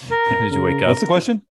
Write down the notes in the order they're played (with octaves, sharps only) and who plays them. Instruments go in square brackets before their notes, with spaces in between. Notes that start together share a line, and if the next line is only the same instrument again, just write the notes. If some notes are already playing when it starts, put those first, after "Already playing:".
[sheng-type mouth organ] A#4
[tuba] C#3 [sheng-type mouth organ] A#4